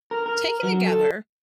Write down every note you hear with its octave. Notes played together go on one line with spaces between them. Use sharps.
A#4
A#4
F#3
A4